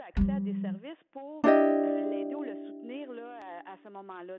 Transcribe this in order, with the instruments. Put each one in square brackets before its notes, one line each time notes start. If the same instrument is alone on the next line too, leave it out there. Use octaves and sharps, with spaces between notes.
[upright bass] F3 G3
[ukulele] D4 E4 G4 D#5